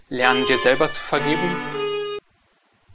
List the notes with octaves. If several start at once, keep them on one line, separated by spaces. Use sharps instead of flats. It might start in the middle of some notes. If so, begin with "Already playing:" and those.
G#4 C6
D5
D3 B3
G#4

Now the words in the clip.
lernen, dir selber zu vergeben?